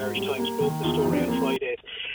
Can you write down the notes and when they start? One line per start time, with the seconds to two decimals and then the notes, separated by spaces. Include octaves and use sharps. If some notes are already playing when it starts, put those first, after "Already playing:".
Already playing: G#2
0.16 G3
0.38 A#3
0.60 D#3
0.83 E2 D#4 F4
0.98 D#4 F4
1.06 F3
1.13 C4 D4
1.28 A#3 C4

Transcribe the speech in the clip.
Irish Times broke the story on Friday